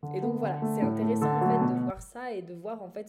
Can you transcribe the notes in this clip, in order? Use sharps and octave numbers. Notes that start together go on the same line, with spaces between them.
D3
B3
D3
A3
A2
A3
D3 A4
F#3 A3
B2